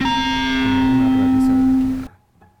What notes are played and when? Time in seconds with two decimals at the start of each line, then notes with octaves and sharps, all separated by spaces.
0.01 C4 A#5